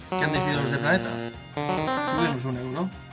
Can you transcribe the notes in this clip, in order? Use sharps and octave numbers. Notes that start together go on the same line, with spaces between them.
F#3
D#3
F#3
A#2
D3
F#3
D#3
C4
D4
C4
A#3